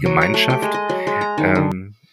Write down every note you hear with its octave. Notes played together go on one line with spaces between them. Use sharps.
F#3
A#5
A3
G4
G#3
D#5
F#3
G#3
A#5
D#3
D3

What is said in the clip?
Gemeinschaft. Ähm,